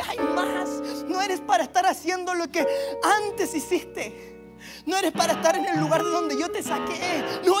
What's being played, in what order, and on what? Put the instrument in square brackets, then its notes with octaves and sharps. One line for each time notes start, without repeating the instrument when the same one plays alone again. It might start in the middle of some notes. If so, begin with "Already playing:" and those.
[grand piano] C4 D4 D#4 A4 C#5
[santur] A#4 [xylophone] C#5
[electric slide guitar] G3 D#4 A4 D5 F#5
G5
D#3 E3 E4
G#4
B3 G#4
E4 G4 A#4 C5 E5 F#5